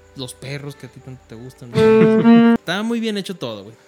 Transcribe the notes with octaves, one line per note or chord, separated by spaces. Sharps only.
A3
A#3